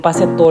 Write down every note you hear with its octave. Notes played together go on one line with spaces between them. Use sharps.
C3 F3 A#3 C#4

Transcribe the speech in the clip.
pase todo